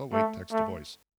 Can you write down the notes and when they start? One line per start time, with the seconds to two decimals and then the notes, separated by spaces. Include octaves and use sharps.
0.13 A3
0.52 A3